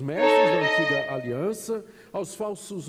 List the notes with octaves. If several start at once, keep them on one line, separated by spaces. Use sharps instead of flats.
D#4 A4 C#5
D#5